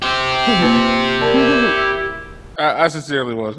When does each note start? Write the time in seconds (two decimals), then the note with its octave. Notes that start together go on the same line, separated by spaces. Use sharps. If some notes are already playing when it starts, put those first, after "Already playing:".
0.02 G4 C5
0.61 A#3 C4 F4 B4
1.21 E4 A#4 D5 A5